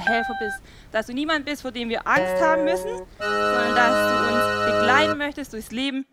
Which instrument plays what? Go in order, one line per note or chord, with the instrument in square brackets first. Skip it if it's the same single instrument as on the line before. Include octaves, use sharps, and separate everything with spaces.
[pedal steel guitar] G5
[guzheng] F#3
[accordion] G#2 G#3 D#5 E6 F#6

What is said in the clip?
Helfer bist. Dass du niemand bist, vor dem wir Angst haben müssen, sondern dass du uns begleiten möchtest durchs Leben